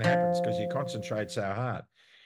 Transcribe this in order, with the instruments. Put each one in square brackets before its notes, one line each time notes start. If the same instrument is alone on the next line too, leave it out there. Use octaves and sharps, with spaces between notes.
[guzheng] F3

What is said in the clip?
happens because you concentrate so hard.